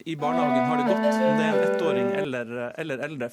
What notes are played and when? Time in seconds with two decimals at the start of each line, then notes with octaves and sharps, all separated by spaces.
0.22 B3 F#5
0.32 E5
0.40 D5
0.49 E5
0.87 A3 D5
1.03 D5
1.19 C5
1.51 G3 B4
1.84 G3